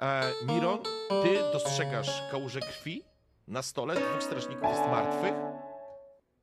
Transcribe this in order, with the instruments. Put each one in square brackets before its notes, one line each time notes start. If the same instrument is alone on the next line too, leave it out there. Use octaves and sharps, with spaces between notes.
[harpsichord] A4
A#3
A4
G3
D4
C#3
C#4
D#5
[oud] B3 C#4 D#4 [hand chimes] C#5
[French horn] D3 [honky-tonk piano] E5 G#5 A5